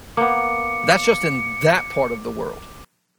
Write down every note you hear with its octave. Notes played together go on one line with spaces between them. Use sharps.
A#3 B3 D6 C#7